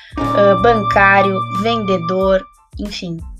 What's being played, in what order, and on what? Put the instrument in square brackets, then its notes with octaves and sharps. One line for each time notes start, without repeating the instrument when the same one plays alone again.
[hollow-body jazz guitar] A#2 C#4 D#4 [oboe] D6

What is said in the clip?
Uh, bancário, vendedor, enfim,